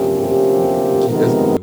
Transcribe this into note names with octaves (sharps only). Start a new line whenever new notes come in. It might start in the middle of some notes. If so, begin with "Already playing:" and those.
Already playing: D2 C3 F3 A#3 C#4 G4
G4
F2 C3 D#3 G#3 B3 A#4